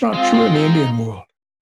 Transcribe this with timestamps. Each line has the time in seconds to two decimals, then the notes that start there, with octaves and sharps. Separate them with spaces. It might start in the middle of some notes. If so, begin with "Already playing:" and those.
0.13 G#3 C4 F4
0.34 G#3
0.55 D#4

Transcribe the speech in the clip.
not true in the Indian world.